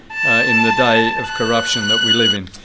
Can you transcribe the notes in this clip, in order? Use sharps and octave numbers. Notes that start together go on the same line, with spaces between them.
A5
F#6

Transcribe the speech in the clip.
uh, in the day of corruption that we live in?